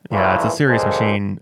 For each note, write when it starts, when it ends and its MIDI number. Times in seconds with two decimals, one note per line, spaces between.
0.12 0.52 40
0.12 0.52 43
0.12 0.52 46
0.12 0.52 52
0.12 0.52 53
0.12 0.52 57
0.68 1.16 37
0.68 1.16 46
0.68 1.16 56
0.68 1.16 67
0.68 1.16 69
0.68 1.16 72